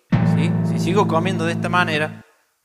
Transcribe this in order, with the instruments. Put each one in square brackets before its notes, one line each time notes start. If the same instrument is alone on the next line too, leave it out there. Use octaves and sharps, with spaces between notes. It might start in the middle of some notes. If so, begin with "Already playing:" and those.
[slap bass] A2 E3 F#3 A3